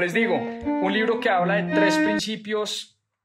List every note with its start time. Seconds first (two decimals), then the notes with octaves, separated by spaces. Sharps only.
0.12 A#3
0.63 D4
0.95 B3
1.38 F3
1.69 D#4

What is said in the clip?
les digo, un libro que habla de tres principios